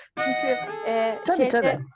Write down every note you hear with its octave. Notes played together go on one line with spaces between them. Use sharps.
D#5 F#5
G#4 A4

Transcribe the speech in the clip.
Çünkü e, tabii, şeyde, tabii